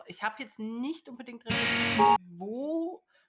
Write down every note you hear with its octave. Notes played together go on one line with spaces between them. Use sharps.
A#3 C#4
G#4 A#5 C#6